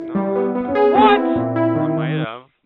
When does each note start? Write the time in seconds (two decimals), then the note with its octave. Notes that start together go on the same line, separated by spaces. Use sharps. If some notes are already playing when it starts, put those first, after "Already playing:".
Already playing: E4
0.15 G3
0.35 B3
0.55 B3
0.68 C#4
0.75 G#4
0.95 B3 C4
1.16 E4
1.35 A#2
1.56 E4
1.75 D#3
1.96 D#3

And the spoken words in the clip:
No, I don't think so. What? I might have.